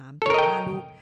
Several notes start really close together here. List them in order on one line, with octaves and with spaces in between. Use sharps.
A4 C#5 A#4 D#5 G5